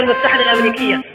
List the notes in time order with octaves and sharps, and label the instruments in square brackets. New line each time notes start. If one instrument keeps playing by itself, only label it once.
[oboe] C5
[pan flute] A#3
C4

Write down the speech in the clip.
المتحدة الأمريكية